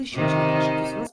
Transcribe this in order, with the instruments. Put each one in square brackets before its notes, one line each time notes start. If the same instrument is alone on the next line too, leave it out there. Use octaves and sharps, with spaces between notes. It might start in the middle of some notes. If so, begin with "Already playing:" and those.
[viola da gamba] C3 D#3